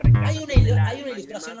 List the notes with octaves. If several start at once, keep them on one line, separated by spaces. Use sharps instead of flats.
A#2
G#2
G#2